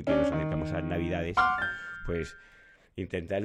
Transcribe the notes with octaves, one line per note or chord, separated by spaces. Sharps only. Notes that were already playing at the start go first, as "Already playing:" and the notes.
C#4 D4 D5
D#3
F#5 C6 D6 F6
G6 A6